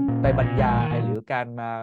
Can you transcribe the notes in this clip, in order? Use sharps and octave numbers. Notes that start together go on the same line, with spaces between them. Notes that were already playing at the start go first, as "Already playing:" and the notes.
Already playing: C#4
A#2
A#1
A#2
A#1 G#3
A#2 D#3
A#2